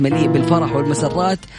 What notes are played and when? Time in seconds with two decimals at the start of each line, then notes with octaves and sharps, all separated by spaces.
0.11 A#2 E3
0.40 E4
0.70 A#3
0.98 G#3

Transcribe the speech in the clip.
مليء بالفرح والمسرات